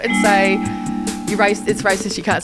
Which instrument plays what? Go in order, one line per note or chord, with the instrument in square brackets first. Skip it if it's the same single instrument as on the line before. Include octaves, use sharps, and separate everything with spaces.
[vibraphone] G3 G#3 A#3 D4 E4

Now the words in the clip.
and say you race. It's racist. You can't